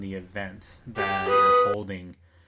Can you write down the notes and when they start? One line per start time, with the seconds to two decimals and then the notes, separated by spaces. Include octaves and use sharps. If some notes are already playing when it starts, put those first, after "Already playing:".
0.97 G4
1.28 B4 D#6